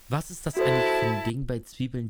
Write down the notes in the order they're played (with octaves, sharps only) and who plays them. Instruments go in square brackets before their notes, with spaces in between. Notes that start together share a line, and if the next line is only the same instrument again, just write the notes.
[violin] E4 A5 [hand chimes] F#4 A4 C5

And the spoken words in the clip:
Was ist das eigentlich für ein Ding bei Zwiebeln?